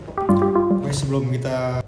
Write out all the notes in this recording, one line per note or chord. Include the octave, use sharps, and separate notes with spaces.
G4
G2 G3 F4
G4
F4
G3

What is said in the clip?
pokoknya. Pokoknya sebelum kita